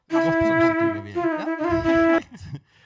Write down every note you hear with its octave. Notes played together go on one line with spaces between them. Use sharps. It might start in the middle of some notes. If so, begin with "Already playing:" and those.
E4
F4
E4
D#4
E4
D#4
F4
E4
E4